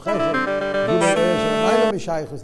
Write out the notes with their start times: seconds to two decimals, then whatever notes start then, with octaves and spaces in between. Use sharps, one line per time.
0.06 G2 D3 E4
0.19 E4
0.33 C4
0.46 G3
0.60 G3
0.74 G3
0.88 A3
1.01 G3
1.14 G2 D3 A3